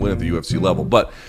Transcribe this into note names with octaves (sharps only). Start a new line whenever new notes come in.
F1 A#2
B2 F3 G3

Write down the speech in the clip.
win at the UFC level. But